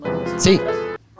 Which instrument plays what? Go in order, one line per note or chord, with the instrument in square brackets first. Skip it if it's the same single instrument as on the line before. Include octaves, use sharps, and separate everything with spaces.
[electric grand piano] E2 C3 F3 G#3 B4
F4
G#4
B4
A4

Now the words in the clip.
Sí.